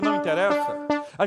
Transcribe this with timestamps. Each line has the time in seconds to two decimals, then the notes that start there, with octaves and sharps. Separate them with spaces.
0.02 D4
0.50 D4
0.90 D4